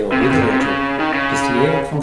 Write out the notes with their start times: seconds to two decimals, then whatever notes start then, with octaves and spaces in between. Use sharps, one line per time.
0.12 C3
0.22 C#3
0.31 C3
0.42 A#2
0.51 C3
0.61 C#3
0.99 D#3
1.13 C#3